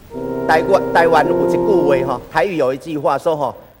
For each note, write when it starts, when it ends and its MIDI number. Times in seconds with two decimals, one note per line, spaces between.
0.13 2.31 40
0.13 2.31 48
0.13 2.31 70
1.24 2.16 53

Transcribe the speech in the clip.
台湾台湾有一句话哈，台语有一句话说哈，